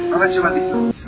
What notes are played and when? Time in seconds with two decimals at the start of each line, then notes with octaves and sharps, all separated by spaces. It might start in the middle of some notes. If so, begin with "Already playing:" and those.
Already playing: F4
0.15 F#3
0.44 F#3
0.74 A#3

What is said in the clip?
no me eche maldición. Dice,